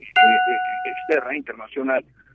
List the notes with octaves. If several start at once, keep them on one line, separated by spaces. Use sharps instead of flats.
F#5 F#6 C7 F7